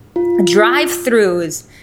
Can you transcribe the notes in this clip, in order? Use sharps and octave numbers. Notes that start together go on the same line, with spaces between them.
F4